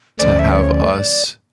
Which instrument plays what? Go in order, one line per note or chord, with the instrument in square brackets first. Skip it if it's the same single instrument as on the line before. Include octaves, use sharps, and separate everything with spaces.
[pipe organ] D2 D3 F3 C#4 [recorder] D5
[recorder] E5
D5
C#5
D5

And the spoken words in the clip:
to have us